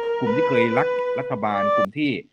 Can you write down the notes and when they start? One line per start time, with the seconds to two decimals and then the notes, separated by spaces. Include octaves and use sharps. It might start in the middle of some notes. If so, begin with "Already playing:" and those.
Already playing: A#4
0.27 B4
0.69 B4
1.53 D5